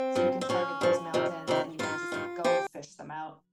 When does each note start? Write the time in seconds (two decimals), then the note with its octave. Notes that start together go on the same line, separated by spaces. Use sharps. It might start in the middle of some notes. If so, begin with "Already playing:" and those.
Already playing: C4
0.15 G2 F3
0.41 C4
0.49 G2 F3 C#4
0.81 G2 F3
1.14 F2 C3 D#3
1.47 F2 C3 D#3
1.79 G2 D#3 F4
2.12 G2 D#3
2.44 F3 G4